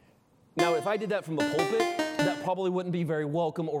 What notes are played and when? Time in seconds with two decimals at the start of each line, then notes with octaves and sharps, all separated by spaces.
0.59 F4
1.40 D4
1.59 G4
1.80 F4
1.99 D#4
2.19 D4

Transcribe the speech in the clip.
Now, if I did that from the pulpit, that probably wouldn't be very welcome or